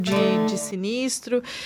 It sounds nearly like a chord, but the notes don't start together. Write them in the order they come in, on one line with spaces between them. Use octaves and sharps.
A3 D3 D#4